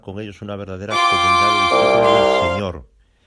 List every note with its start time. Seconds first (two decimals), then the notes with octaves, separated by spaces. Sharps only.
0.90 F4 G5 C6 D6
1.71 C2
2.03 F5 C6